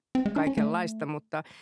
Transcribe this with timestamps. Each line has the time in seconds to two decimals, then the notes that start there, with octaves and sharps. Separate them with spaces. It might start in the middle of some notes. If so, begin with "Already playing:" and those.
0.15 C4
0.26 G#3
0.36 D4
0.47 C#4
0.58 A3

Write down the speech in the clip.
kaikenlaista, mutta